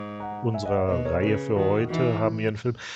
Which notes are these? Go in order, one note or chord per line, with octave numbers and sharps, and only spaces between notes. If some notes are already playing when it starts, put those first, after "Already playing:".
Already playing: G#2
F#5 A#5
E5 G#5
D#5 F#5
C#5 E5
B2 B4 D#5
A#4 C#5
C#3 G#4 B4
D#3 F#4 A#4
E3 D#4 F#4
E4
E4
E4